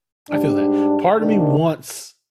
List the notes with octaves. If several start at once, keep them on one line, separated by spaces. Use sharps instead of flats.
G#2 G3 D4
C3 D#3 A#3 D4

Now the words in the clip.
I feel that. Part of me wants